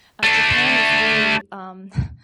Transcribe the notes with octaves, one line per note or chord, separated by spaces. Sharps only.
A3 D4